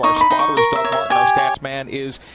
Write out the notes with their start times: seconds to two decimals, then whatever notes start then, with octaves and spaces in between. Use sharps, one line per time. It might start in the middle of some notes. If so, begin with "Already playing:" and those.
0.03 D#4 C#6
0.16 C#6
0.21 B5
0.30 D#4
0.39 C#6
0.57 A#4 C#6
0.76 E5
0.84 C#5
0.92 E5
1.10 G4 G#5
1.38 C#5